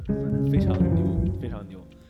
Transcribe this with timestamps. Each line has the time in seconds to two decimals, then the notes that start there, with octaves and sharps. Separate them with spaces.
0.09 C#3 G#3
0.32 C#3
0.56 F#2 G3
0.67 F#3
0.79 F#2 F3
0.91 E3